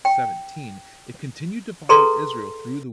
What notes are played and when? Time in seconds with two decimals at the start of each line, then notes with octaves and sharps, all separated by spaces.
0.05 G5
1.89 G#4 A4 B4 A#5 C6